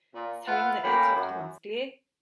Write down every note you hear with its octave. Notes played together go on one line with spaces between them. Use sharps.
A#2
F4 B4 E5 F#5
A2 A#3 C#4 G5 B5
F#2